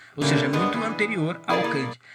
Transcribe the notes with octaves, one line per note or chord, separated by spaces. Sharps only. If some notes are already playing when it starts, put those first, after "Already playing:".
D3 G3 A3 A#3 C#4
G2 G#3 B3 D4
E3
E4 G#4 A#4 B4 D5 F5
A#3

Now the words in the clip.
Ou seja, é muito anterior ao Kant.